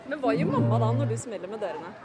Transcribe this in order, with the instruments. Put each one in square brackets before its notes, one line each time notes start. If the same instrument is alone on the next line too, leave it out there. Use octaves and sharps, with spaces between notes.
[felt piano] C#4
E3
G#2
D3
A#2